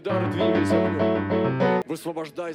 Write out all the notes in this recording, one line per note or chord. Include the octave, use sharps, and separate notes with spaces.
A2 F#3
G2
F#3 A3 E4
G2
F#3 A3 E4
G2
F#3 A3 E4
G2
F#3 A3 E4
C3
F#3 B3 F#4 A4